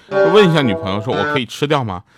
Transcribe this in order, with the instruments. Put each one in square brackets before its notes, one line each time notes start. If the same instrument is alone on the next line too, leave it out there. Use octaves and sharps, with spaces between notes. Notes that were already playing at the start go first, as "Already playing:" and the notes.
[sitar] C#3 [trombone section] G3
[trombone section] E3
[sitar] D3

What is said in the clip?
说问一下女朋友，说我可以吃掉吗？